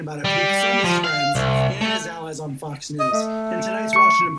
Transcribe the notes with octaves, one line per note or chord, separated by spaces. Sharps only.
G3
F3
F5
C2
A3
D#5
A3
C#6 C#7